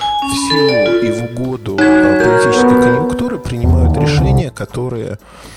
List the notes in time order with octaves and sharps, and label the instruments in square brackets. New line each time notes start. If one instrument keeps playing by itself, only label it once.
[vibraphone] G#5
C#4
B5
A4
D5
F4
[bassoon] F#3 [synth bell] D#4 G#6
[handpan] F#4 A#4 [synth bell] G6
[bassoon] D#2 [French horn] B3
[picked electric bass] E2
D#2
D3
C2